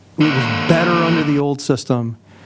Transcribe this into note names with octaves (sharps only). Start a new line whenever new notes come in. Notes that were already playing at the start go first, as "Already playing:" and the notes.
D#2 D3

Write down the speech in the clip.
it was better under the old system.